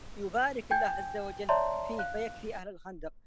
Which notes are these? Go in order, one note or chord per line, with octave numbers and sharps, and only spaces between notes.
G5 G#5 G6 G#6
C#5 D5 E5 A5 A#5 C6
F5 F#6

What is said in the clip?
يبارك الله عز وجل فيه فيكفي أهل الخندق.